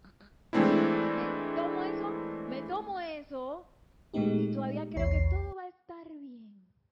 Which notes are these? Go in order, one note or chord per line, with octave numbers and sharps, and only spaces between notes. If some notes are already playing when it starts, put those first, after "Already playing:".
E3 G#3 A3 C4 D4 E4
A#2 G#3 A3 B3 D#4 G4
B1 E2 C#5 C7